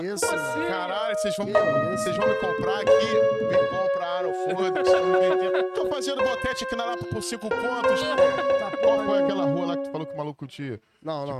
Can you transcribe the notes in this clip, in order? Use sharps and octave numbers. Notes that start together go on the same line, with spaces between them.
A#4 D#5
D#5
C5 D#5
A4 C5
C#5
C#5
F#4
C#5
C5
F4
C4 A#4
C5
C#5
C#5
C#4 C#5